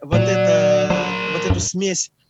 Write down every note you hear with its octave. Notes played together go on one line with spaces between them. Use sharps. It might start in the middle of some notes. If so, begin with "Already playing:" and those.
A#2 F#3 D5
F#3 A#4 C5
G2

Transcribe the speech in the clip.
вот, это, вот эту смесь